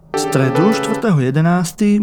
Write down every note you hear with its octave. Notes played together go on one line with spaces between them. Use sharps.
D3 G4 A4
C#3
C3
C#3
A4 B4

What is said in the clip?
Stredu 4.11.